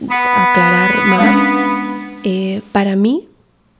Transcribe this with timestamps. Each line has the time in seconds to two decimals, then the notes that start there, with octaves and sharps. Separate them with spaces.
0.11 B3
1.18 G#3 C#4 D4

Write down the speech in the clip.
aclarar más. Eh, para mí,